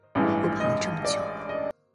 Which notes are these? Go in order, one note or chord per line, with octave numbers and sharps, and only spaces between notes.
A1 G2 E3 G#3
D#5
D5
D#5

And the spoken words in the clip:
我跑了这么久了，